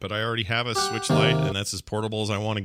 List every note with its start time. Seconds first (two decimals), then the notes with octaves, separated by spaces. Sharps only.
0.75 G4 F#5
1.10 D#2 C3 A#3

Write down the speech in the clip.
But I already have a Switch Lite, and that's as portable as I want to